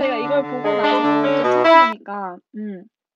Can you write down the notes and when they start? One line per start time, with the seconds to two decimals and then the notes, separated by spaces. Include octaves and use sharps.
0.02 D4
0.22 D3
0.43 D3
0.63 G#3
0.83 D4
1.04 D3
1.24 C#4
1.44 B2
1.64 E4